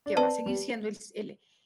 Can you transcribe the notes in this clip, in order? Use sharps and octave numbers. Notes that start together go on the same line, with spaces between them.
D4
C4 B4 D5 A5
G3